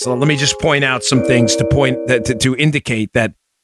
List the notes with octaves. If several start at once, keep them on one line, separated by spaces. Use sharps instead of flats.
G#4 C5
C4 E4 A#4 C#5 D5 D7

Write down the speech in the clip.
So let me just point out some things to point that to, to indicate that